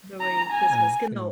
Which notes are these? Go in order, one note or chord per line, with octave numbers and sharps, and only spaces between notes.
A#5
G#5